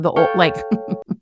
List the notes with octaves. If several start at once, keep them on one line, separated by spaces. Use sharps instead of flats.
A4 C#5 F5 G5 A5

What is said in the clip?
the old, like,